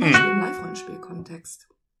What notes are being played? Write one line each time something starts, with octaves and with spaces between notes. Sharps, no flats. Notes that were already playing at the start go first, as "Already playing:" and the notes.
F#4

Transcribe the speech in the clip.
mhm. Beispiel im Live-Rollenspiel-Kontext